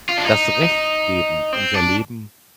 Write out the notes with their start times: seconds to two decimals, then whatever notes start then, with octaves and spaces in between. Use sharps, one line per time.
0.09 F4
0.17 D4
0.25 D#4
1.53 C4
1.74 D4